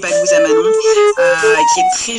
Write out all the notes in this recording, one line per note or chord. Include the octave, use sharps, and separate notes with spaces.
D5
D5
A4
A4
A4
G#4
C5
A4
A#5
F#5